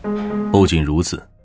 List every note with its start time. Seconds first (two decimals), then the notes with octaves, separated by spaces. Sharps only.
0.04 G#3
0.30 G#3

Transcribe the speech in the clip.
不仅如此，